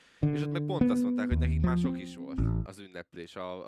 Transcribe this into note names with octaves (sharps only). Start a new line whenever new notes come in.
D3
B3
D#2
F3
C4
A1